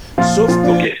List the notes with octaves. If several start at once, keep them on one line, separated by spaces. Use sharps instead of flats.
A#2 F3 F4
A#2 F3 F4
D4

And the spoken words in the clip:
Sauf que. Ok.